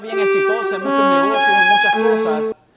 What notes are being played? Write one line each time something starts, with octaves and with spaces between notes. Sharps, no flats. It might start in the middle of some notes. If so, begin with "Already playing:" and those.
G4
C#4
G#5
A3